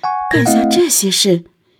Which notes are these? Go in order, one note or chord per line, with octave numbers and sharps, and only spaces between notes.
F#5 G#5 C#6
A#2 A#4 G#6 A#6
A3 C4 E4 D#5 F5 F#5